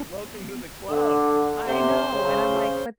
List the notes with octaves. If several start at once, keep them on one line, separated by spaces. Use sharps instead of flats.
D3
C3 C5
C#3